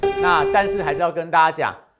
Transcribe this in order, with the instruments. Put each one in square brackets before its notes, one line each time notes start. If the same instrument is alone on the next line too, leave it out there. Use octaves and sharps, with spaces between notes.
[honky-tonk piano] G4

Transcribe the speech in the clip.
那但是还是要跟大家讲，